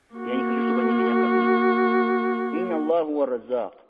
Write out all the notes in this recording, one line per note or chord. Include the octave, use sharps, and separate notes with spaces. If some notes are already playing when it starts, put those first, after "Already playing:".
A#3 F#4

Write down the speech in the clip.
Я не хочу, чтобы они меня кормили. Инна Аллаху разак.